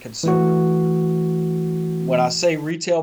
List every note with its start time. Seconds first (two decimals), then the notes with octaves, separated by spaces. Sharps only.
0.23 E3 A3 F#4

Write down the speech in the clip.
consumer. When I say retail